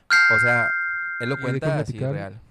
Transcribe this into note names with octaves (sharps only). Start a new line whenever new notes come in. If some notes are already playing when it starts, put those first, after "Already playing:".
F6 G6 C7